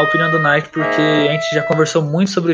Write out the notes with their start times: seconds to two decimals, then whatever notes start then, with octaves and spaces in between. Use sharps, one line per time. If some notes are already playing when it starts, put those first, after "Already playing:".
Already playing: D#5
0.75 G#2 D#3 A#3 D#4 E5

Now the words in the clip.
opinião do Night, porque a gente já conversou muito sobre